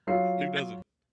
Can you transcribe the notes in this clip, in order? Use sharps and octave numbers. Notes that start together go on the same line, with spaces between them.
F#3 F4 C7